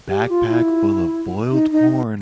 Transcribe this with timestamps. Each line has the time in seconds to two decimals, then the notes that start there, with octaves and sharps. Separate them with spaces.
0.08 G4
0.29 F4
0.49 E4
1.52 D#4
1.72 D#4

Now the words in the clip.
backpack full of boiled corn